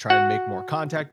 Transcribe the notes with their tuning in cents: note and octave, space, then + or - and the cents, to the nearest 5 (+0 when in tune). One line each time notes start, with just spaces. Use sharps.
F#4 +0 F#5 +0